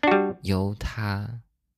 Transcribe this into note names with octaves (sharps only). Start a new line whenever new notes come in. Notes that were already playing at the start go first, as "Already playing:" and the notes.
G3 D4 F#4